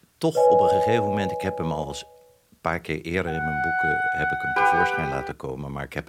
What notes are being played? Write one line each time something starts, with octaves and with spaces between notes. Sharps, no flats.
B4 C#5 D#5 G#5
F#5
G4 B4